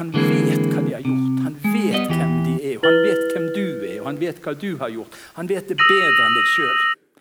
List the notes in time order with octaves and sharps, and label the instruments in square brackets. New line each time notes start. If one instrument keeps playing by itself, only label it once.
[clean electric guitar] D3 E3 G#3 A#3 C4
C3
G#3
G3 B3 D#5
E2 E3 G4
[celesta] E4 B4 F6 A6 F#7 G7
[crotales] D#6 E6 A#6 D#7 F#7